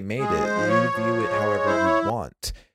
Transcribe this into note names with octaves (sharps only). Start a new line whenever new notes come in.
G#3 G#4
C5
F3
C#5
F3
G#3
E4 C5
C#5